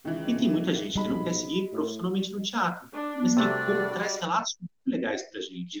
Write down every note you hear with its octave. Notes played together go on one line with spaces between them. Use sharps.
C#2 D#3 E3
B1 G3 G#3 B5
A2
D4
C3 G3 A3 D4 F#4 D5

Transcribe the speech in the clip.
E tem muita gente que não quer seguir profissionalmente no teatro, mas que uhum. traz relatos muito legais para a gente.